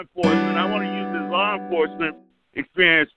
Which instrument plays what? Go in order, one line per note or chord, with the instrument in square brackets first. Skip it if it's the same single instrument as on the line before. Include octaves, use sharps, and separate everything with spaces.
[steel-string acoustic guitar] F#3 G3 B3 D4 E4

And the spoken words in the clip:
enforcement. I want to use his law enforcement experience